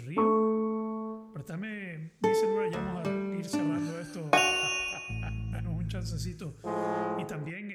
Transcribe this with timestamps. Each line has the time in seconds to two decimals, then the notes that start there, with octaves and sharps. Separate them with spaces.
0.16 A3 C#6
2.24 A4
2.73 D2
3.05 G3
3.53 D4
4.33 F#4 D#7 F7
5.10 A1
6.65 A2 F3 G#3